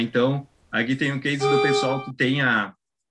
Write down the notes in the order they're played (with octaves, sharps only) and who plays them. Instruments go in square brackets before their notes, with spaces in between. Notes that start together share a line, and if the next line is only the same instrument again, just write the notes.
[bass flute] G#4 [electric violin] G5 D6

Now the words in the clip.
Então, aqui tem um case do pessoal que tem a,